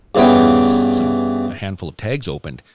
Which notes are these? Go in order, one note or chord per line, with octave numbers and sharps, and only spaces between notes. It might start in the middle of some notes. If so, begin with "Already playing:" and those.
G2 C#3 E3 B3 G5